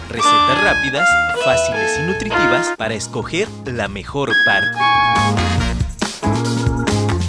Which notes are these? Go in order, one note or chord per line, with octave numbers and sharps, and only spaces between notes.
D4 D6
G#5
F5
B4 E5
A4 G#5
D#4 F4
G#6
G#5 C#6